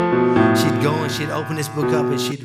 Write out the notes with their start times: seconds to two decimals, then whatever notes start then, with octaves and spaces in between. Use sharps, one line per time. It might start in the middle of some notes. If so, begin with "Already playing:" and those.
Already playing: F3 A3
0.12 B2
0.36 A2
1.82 B2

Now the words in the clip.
She'd go and she'd open this book up and she'd